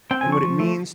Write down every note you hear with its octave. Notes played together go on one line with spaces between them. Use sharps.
C4 G5
G#5
F3
C#6
F3
A3